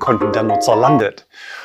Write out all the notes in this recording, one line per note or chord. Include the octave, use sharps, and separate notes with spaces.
C6 D#6
D#4 F4 G4 G#4 A#4 C5
G4 D5
F5
D5 D#5 A#5 B5
F4 F5 A5 C#6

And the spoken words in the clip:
Konten der Nutzer landet.